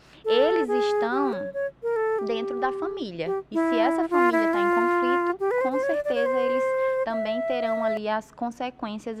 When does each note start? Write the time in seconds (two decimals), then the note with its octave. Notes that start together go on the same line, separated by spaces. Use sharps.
0.25 A4
0.68 G#4
1.11 G4
1.33 C#5
1.54 C#5
1.83 A#4
1.96 A4
2.19 G4
3.26 G4
3.54 E4
4.10 F4
4.32 E4
4.54 F4
5.40 G4
5.51 B4
5.61 C5
5.72 C5
5.83 C#5
5.94 D5
6.05 D5
6.15 C#5
6.26 C5
7.11 E5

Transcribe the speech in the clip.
eles estão dentro da família. E se essa família está em conflito, com certeza eles também terão ali as consequências